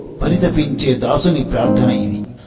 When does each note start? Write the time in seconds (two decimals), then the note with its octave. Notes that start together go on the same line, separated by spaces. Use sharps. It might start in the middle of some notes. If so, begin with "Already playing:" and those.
0.24 A#2 G#3 C4
1.64 G#2 D#3 G#3 C4
1.82 C4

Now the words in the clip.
పరితపించే దాసుని ప్రార్థన ఇది.